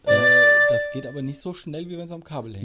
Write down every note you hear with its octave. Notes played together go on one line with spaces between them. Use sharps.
D5